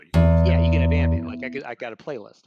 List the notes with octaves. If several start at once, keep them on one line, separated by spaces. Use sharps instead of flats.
E2